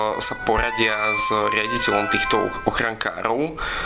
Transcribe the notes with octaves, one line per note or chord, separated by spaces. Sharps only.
B4
F#5
A5
B5
D6
C6
C6
C5
B4
E5
G5
C6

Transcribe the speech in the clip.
sa poradia s riaditeľom týchto ochrankárov.